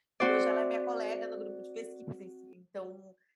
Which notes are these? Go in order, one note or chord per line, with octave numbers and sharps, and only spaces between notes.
C4 F#4 C5 D5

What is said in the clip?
E hoje ela é minha colega no grupo de pesquisa, então